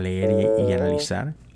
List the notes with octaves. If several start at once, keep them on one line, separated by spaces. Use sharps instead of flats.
A2
A2
B2
D3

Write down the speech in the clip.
leer y, analizar.